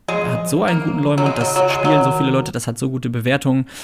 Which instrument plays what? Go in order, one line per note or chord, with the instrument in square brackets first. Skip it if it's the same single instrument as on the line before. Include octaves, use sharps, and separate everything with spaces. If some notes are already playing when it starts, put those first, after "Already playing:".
[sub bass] F3 [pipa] G#3
[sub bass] F#3
F3
F3
F#3
[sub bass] F3 [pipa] A#3
[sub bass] D#3
C#3
[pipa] F#3
G#3
F#3
F#3
G#3
[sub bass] C#3
[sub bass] D#3 [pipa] F#3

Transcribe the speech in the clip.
hat so einen guten Leumund, das spielen so viele Leute, das hat so gute Bewertungen.